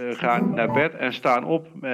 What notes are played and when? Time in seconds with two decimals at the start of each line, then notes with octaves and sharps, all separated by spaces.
0.22 F3
0.36 F#3 G#3 A#3 B3 G4
0.51 D#3 D5
0.68 B2 A#3 A5 B5